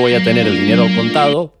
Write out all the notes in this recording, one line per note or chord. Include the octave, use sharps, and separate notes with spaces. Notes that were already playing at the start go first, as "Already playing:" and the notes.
Already playing: A#3
F#3
A3 D4 F4
F#3
A3 D4 F4
A#3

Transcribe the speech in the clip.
voy a tener el dinero al contado